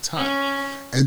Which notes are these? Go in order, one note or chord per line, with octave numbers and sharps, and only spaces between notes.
C#4